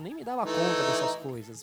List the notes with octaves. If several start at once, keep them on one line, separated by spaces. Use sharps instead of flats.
E3 A3 D#4